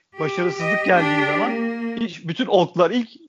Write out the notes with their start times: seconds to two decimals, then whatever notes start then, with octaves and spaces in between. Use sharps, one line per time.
0.15 G4
0.58 G4 D#5
0.93 D4 G4
1.46 A#3